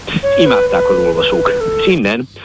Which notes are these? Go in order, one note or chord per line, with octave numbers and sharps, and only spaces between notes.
C#5
B4
B4
B4
A4